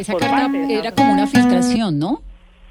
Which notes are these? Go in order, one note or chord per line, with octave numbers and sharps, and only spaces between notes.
C#4
C#4
B3